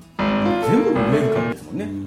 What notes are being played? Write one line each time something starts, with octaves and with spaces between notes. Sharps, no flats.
G#1
F4
A4
A#3
G#1
A3
A#2